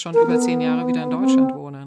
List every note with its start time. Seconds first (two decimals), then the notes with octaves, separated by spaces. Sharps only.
0.14 A#4
0.27 B3
1.20 C4